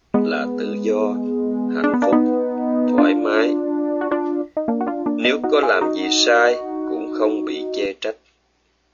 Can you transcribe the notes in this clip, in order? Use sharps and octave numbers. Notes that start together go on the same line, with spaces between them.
G#3 B3
D4
B3
A#3 D4
B3 D#4
D4 F4
F#4
D4 F4
D#4
A#3 D4
F#4
D4 F4
A#3 D4
B3 D#4
D#4 F#4
F4 G#4
D#4 F#4